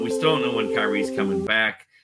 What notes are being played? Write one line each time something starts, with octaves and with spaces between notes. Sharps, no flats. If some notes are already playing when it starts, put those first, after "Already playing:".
Already playing: C4 A4
C5
C4
G4
C5
C4
G3 G4